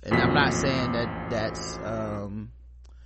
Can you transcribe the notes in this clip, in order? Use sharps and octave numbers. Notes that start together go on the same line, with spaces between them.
A1 F2 A#2 F#4 B6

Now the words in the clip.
And I'm not saying that that's, um,